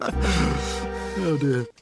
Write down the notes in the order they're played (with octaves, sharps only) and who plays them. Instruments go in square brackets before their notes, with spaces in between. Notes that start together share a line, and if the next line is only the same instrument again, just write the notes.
[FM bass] C2 [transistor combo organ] G3 [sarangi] B3 [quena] A#4